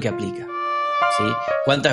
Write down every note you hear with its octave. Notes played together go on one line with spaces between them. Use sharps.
F4
D5
F5 C6 F6
C#5 D#5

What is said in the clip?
que aplica. ¿sí? ¿Cuántas